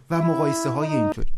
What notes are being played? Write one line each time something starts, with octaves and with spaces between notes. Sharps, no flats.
E4
D#4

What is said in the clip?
و مقایسه های اینطوری.